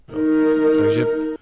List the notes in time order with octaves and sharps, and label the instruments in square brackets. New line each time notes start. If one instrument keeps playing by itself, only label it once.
[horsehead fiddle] D#4 A#4